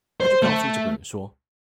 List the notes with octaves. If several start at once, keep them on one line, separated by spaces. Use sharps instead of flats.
C5
A3